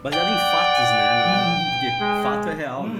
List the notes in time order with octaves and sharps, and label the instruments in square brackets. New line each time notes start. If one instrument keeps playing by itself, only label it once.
[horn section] D5 F#5 [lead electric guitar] G5
[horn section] G#3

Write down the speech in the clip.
Baseado em fatos, né? Não é? Porque fato é real, né?